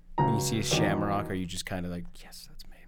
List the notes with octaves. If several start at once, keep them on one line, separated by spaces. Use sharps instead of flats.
C#2 C#3 F#3 A#5
E2 D#3 F#3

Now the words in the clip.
When you see a shamrock, are you just kind of like, yes, that's me.